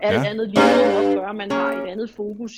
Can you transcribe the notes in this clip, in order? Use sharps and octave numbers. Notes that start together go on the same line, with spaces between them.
G2 A#3 C#4 G#4 C#5
A#3 C#4 G#4 C#5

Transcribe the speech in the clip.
alt Ja. andet lige nok gør, at man har et andet fokus